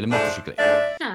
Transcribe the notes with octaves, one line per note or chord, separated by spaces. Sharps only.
G#2 F3 A3 D4
G#2 F3 A3 D4 D5 E5